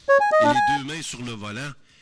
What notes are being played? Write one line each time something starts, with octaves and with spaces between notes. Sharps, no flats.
C#5
G#5
D#5
D4
G#5